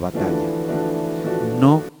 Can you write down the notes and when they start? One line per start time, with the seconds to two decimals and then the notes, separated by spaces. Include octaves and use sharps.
0.13 D3 E3 F3 A3 D4 F#4
0.68 D3 F3 A3 D4 F#4
1.23 D3 F3 A3 D4 F#4